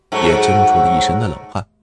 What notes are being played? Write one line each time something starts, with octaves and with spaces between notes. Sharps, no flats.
G#2 F#3 A3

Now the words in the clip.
也惊出了一身的冷汗，